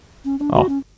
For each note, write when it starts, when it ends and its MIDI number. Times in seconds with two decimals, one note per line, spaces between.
0.25 0.35 61
0.39 0.50 62
0.55 0.67 66
0.69 0.78 61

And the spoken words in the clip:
ja.